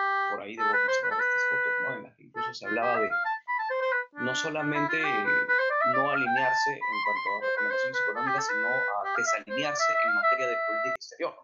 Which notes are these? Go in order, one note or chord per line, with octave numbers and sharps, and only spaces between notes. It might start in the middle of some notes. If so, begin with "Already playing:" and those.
Already playing: G4
A4
B4
C5
B4
A4
B4
A4
F4
G4
E5
F5
A5
B5
A5
C5
C5
B4
D4
D4
E4
F4
F4
G4
B4
B4
C5
D5
E5
D5
D5
F5
G5
A5
B5
C6
B5
C6
B5
C5
B4
C5
B4
A4
G4
A4
B4
G4
F5
E5
C5
D5
E5
E5
F5
E5
E5